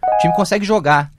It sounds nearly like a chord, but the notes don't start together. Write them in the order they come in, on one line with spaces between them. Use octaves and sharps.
F#5 D#5 G#5